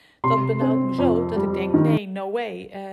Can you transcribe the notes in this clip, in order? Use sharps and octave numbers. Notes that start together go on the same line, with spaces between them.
C3 C6
C4
F2
G3
D#3